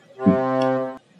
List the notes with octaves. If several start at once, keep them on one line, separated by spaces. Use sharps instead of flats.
C3